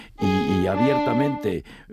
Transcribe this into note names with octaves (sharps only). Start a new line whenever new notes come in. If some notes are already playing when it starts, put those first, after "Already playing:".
G#4
D4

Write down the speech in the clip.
y, abiertamente eh,